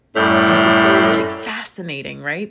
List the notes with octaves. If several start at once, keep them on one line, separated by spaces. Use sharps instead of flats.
F#2 A2 G3 G6